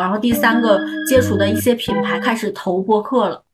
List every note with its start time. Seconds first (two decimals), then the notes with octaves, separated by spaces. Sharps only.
0.31 G#3 D4 D5
0.51 D#4 G#6
1.16 G2
1.88 G#3 B4 G5 B5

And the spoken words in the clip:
然后第三个接触的一些品牌开始投播客了。